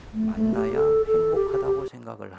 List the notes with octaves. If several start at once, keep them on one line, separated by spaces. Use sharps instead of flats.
A3
A3
G4
A4
A4
G4
G4
G4